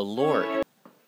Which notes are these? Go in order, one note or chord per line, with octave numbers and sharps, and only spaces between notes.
C#4 E4 A4 C#5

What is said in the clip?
Lord.